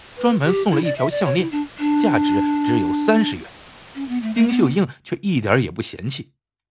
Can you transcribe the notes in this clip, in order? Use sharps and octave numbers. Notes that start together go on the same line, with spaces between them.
B4
G4
E4
D5
E5
D5
C#5
E4
D4
D4
C#4
B3
A3
A3
B3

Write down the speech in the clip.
专门送了一条项链，价值只有三十元。丁秀英却一点也不嫌弃。